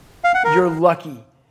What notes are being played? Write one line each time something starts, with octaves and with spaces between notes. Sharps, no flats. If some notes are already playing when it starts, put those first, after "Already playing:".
F5
F#5
A#4